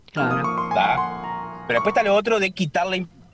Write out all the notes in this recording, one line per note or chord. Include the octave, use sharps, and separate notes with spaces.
F3 A#3 D#4 F6
D#6
C#6
C6
G#5
F#5
C6
A#5
C#6